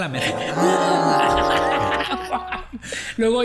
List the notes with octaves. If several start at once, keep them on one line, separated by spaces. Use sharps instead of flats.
E2 A2 D3 F3
D#3 C#4 D4 F4 G4 G#4
F#4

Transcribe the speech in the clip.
la mesa. Luego